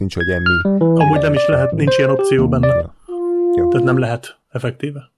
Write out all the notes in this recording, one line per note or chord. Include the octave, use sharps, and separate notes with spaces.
G#6
F6
G3
E3
G#5
D5
D5
A1
C5
G4
D#2
D5
F4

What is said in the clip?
nincs, hogy emmi. Amúgy nem is lehet, nincs ilyen opció benne. Ja. Ja. Tehát nem lehet effektíve.